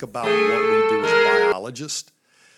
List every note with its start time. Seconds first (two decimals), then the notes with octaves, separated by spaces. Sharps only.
0.23 A3 G#4
0.63 A4
1.03 G#3 A#4